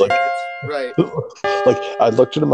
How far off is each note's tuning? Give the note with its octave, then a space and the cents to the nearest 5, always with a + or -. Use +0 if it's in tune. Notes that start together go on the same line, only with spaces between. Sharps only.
C5 +35 F5 +0
G4 +45 D5 +0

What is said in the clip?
like- right. like I looked at him,